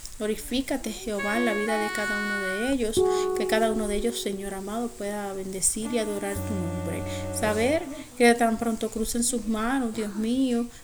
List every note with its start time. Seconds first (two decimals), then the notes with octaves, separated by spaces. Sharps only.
1.19 C#5
1.33 F4
1.68 F#4 G#5
1.95 F#6
2.97 F#4 G#4
5.82 D4 D#4
6.35 F#2 F#3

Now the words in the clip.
Glorifícate, Jehová, en la vida de cada uno de ellos, que cada uno de ellos, Señor amado, pueda bendecir y adorar tu nombre. Saber que tan pronto crucen sus manos, Dios mío,